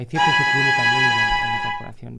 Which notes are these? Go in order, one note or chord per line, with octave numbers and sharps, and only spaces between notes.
G#5 B5